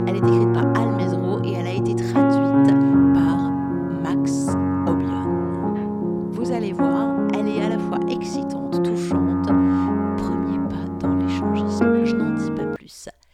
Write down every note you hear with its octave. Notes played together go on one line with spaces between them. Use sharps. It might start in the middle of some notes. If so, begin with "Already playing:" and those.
Already playing: A#2 F#3
A#2
C#4
F#3
A#2
A#2
C#4
C#3
F#2
F#2
F3
C#3
F#2
F#2
F3
G#3
F3
F3
C#4
G#3
F3
F3
C#4
F3
F#2
F#2
G#3
F3
F#2
F#2
G#3
A#3
D#3
G#4